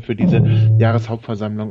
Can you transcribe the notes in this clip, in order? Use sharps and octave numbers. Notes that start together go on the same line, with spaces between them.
F3
C#3
A2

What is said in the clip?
für diese Jahreshauptversammlung.